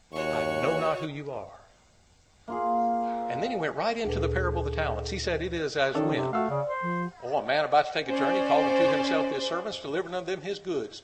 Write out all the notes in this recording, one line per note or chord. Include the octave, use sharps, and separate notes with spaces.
D#2 F#4 C#5 C#6
A#3 F4 G#4
D2 A#2 G#4 A4 B4
D#3 C#4 D#4 A4 D5
C3
A3 F#4 F5 F#5 E6
C#3 D5
C5
F3
C#4 C5 D5